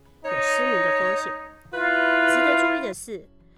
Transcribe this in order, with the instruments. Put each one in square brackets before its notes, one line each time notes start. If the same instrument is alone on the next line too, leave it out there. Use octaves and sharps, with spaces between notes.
[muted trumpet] D#4 [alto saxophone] C#5
[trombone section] E4 [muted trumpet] F4 [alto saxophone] B4